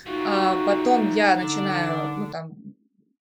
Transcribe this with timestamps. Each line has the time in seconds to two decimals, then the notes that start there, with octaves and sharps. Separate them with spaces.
0.06 A3 D#4 F4 F#4
1.37 D3 D4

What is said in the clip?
а потом я начинаю, ну, там,